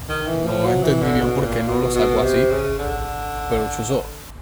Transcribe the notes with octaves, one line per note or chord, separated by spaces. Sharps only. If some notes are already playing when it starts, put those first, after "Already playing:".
D#3
E3
F3
F#3
E3
D3
B2
A#2
B2
B2
C3
C#3
D3